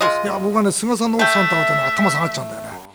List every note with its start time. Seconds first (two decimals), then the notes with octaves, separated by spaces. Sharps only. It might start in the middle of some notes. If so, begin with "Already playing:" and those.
0.01 G#3 F4 D#5
1.19 A3 E5 G5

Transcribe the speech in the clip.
いや僕はね菅さんの奥さんと会うとね頭下がっちゃうんだよね、